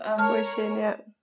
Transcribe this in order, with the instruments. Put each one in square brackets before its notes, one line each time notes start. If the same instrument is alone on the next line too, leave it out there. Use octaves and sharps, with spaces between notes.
[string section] A#4 C#5 [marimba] A5 F6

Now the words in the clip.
Ähm, Voll schön, ja.